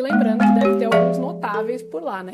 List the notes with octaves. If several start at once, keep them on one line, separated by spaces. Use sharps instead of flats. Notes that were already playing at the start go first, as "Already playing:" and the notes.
G#3 A#3
G#3 B3 F5 G#5
G4 C#5
F3 G#4 D5 E5 F5
A4